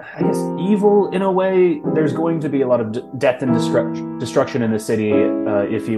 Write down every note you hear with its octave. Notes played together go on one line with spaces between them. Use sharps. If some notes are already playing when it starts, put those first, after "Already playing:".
F3 C4 G4 A#4
E3 G3 C4 E4 G#4
E3 A#3 E4
G#3 C#4 E4 G#4 C#5